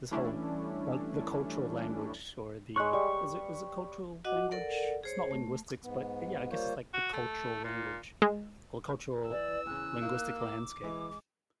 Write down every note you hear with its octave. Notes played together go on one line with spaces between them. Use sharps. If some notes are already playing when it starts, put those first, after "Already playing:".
E3 G3 A3 C#4 D4 E4
G#3 B4 C#5 C#6 F#6
G3 C#6
F#4 D#5 F#5 D6
A4 A#4 D5 F#5
G#4 C5 C#5
A3
G#2 B3
G3 A#3 F4 C5 C#5
F#4
A3
A#2
G#3
E3 D5 E6
E2 C#3 F#6
A#3 D#4
D6
E3 G#3